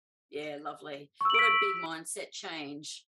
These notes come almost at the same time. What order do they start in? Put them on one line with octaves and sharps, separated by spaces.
C#6 E6 F#7 D7 B6